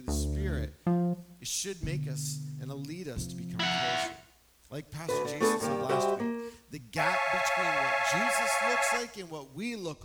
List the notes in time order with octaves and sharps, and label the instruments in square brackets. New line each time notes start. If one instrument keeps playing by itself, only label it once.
[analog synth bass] D2
F3
[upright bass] B2 D3
C3 F3
[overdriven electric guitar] E4 F#5
[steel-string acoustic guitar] D2 D3 B4
D3
A3 B3 D4 G#4 A4 B4
G2 D#3 A#3 G4
G3 F#4 G4 C5 D#5 E5
A#3
[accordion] C#5 E5 F5 G#5 A5 C#6